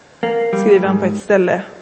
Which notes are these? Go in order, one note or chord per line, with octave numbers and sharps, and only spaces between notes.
A#3
G3
G#2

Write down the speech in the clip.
Skriver han på ett ställe,